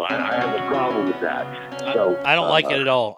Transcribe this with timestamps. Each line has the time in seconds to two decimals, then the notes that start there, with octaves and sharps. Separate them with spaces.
0.09 B2 G#3 C#4
0.20 C#4
0.31 C#4
0.41 F#3 F#4
0.74 E3 E4
0.90 C#4
1.06 B3
1.38 C#3 F#3
1.72 C#4
1.87 C#4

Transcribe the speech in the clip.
I, I have a problem with that. So I don't like uh, it at all.